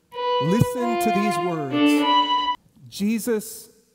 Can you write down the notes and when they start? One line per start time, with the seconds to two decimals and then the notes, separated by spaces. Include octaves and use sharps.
0.15 B4
0.80 F4
1.71 D4 A4
2.04 B5